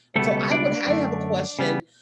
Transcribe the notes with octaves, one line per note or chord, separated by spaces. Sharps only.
C#2 B2 G3 A3 B3 A4
D4 D5
F#2 D3 A3
C#3 G3 B3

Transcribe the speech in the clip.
And so i would i have a question